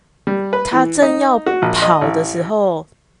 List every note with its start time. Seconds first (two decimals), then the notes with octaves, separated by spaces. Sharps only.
0.27 G3
0.53 B4
0.72 E3
1.02 D#4
1.46 F#4
1.62 A#1
1.82 D#5
2.01 A1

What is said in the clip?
他正要跑的时候。